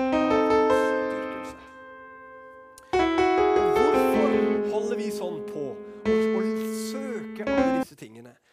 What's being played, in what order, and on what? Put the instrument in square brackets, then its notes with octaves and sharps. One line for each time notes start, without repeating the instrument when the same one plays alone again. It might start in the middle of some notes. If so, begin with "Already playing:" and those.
Already playing: [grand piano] C4
D#4
A4
A4
C5
F#4
E4
F#4
G#4
G#4
A4
C4
A3
G#3
A3
C#4
C4